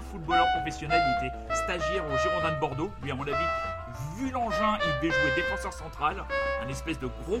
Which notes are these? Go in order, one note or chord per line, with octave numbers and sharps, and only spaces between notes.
F#5
F5
E5
D#5
D#5
E5
D#5
D5
C5
C#5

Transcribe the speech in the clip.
footballeur professionnel. Il était stagiaire au Girondin de Bordeaux. Lui, à mon avis, vu l'engin, il devait jouer défenseur central, un espèce de gros